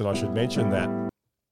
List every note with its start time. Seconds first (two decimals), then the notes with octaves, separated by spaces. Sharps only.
0.11 A2 G3 B3 E4
0.55 A2 G3 B3 E4